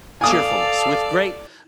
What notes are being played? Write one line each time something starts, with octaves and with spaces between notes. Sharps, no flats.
A4 D5 F5 G#5 D#6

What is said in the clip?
cheerfulness, with great,